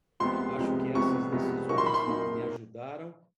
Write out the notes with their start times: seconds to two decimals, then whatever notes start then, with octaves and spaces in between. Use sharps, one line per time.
0.20 C2 C3 F3 G#3 B3 C6
0.57 C2 C3 F3 G#3 B3
0.94 C2 C3 F3 G#3 B3 C#6
1.32 C2 C3 F3 G#3 B3
1.69 A#2 F#3 A#3 D#4 C#6
1.78 C6
1.86 B5
1.94 C6
2.07 A#2 F#3 A#3 D#4